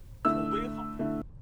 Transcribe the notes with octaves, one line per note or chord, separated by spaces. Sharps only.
D3 A3 E4 E6
D3 A3 E4